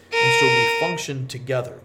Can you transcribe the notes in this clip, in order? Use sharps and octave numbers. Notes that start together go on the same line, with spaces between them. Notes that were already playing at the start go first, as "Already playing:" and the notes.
A#4 D#7